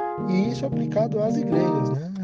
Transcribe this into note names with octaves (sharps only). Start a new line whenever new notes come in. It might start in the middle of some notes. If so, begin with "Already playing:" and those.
Already playing: F4 G#4
D#3 G3 A#3
C3
D#3 G3 A#3
D3
G3 A#3
D3 D#4 G4
G3